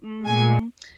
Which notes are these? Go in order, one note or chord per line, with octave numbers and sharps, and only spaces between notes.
A#2 G#3 G#5